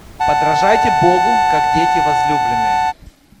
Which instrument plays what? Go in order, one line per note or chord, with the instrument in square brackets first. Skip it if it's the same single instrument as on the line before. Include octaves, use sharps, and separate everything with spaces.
[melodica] F#5 A5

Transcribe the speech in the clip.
«Подражайте Богу, как дети возлюбленные».